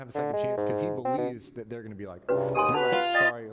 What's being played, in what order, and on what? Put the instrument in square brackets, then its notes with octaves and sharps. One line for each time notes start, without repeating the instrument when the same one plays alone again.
[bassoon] D3
G#3
G#2
C4
B2
[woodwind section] C#2 G2 C3 [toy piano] C#4 F#4 B4
[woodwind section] D#2 B2 D#6 [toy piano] G4 G#5 C6
[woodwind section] B3 F#4 B4 [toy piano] A5 [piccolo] F7
[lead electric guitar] F4
[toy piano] D5 G5 [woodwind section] D#5 [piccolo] A6